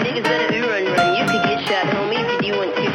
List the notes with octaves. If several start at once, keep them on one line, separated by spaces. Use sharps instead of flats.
D#4
F5
F5
G#4